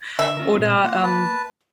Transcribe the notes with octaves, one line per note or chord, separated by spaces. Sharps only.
D3 E5
C#4 F4 A#4
A#2 C4
A#3 F4 F#5
B4 A5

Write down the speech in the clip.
Oder ähm,